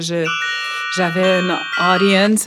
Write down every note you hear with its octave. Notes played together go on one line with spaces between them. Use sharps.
D6 E6 F#6 D7 E7 F7
F#6 A#6
C#6 G6 G7
F6 B6 E7 F#7
D#6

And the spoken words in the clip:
je j'avais une audience.